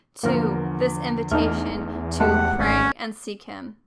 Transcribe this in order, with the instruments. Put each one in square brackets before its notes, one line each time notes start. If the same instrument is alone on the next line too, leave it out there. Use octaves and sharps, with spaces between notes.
[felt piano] E2 D3 F3 [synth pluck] A#3 A#4
[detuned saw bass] E2 [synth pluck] A3 D4 D#4 [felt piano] F6
[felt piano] F1 G4 A5 [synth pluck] G#3 A3 [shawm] F#5
[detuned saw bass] G#1 [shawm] C#4 [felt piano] D5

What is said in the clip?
to this invitation to pray and seek him.